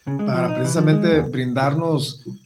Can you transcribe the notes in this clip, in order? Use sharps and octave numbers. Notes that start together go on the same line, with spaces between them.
C#3
G#3
F3
D#4
E3
F3
G#3
E2